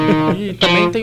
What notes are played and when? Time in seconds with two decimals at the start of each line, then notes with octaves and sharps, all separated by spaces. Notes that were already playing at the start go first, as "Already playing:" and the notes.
Already playing: D#3
0.63 F3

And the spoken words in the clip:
e também tem